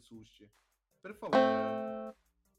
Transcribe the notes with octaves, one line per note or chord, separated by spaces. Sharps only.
A3 C4